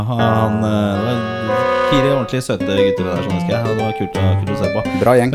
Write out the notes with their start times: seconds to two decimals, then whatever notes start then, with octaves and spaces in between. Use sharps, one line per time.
0.19 F#2 G#3
0.95 F#4 C#5 D#6
1.48 B3 C5
2.60 C#4
2.77 B4
2.98 F#3
3.16 C#3
3.30 F3
3.51 D5
3.65 A4
3.79 G5
4.15 G2
4.47 C#3
4.64 D5
4.85 C4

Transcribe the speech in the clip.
Han, eh, det var fire ordentlig søte gutter der, sånn husker jeg. Og det var kult, å- kult å se på. Bra gjeng.